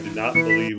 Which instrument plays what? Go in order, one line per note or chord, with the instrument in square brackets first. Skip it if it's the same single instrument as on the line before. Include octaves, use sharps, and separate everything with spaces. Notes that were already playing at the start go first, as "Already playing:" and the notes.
Already playing: [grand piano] E3
[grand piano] E3 [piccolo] C#7
[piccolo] B6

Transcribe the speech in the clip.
did not believe